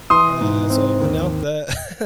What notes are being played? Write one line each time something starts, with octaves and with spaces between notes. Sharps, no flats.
E3 C6 D#6
G#2
C4
D#2